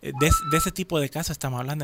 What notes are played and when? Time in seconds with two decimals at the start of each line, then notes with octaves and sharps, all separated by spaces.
0.14 G#5
0.20 E6
0.25 D5
0.30 E6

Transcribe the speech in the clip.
De, de ese tipo de casos estamos hablando.